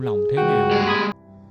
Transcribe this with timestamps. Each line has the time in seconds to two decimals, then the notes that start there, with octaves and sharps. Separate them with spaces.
0.01 G#4
0.37 C#2 F#4 G5
0.71 G3 G#3
0.87 B5 D#6 G#6